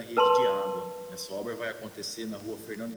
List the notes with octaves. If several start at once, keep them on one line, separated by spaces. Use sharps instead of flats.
A#4 B4 A5 B5 C6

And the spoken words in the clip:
rede de água. Essa obra vai acontecer na rua Fernando